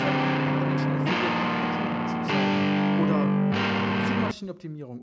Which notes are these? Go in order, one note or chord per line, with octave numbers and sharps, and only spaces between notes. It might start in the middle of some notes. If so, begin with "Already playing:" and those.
Already playing: D3 G#3 C4 G4
F3 A#3 D#4
D3 G3 D4 G4
G#2 G3 A#3